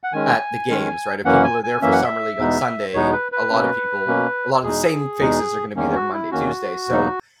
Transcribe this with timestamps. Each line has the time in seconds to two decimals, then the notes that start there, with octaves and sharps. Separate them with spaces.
0.04 F#5
0.13 D#3 G#3 C#4 G#5
0.70 D#3 G#3 C#4
1.25 F#2 E3 A#3 C#4 F#5
1.44 G#5
1.63 G#5
1.81 F#2 E3 A#3 C#4 E5
1.92 F#5
2.04 E5
2.38 E2 B2 G#3 B3 D#4
2.94 E2 B2 G#3 B3 D#4 C#5
3.13 B4
3.32 B4
3.51 B2 A#3 C#4
4.07 B2 A#3 C#4
4.63 E2 B2 G#3 D#4 G#4
5.19 E2 B2 G#3 D#4
5.76 E2 D#3 A#3 C#4
5.95 F#4
6.13 E4
6.31 E2 D#3 A#3 C#4 F#4
6.88 E2 B2 F#3 A#3 D#4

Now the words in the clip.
at the games, right? If people are there for summer league on Sunday, a lot of people, a lot of the same faces are going to be there Monday, Tuesday. So